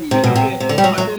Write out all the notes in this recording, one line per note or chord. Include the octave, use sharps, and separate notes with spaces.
C3
B2
C3
C3
D3
G3
F#3
F#3